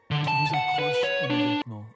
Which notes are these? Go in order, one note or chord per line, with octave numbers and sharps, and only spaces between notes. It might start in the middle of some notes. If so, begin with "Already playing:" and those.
D3
A5
F#5
B4
C#5
D4